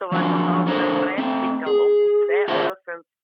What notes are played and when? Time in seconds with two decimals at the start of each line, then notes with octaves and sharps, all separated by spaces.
0.12 F3 F#3 D4 F#4 A#4
0.66 D4 A4 A#4 C5 C#5
1.18 A3 C4
1.66 G#4
2.48 F4 G#4 A#4 C5 E5 F#5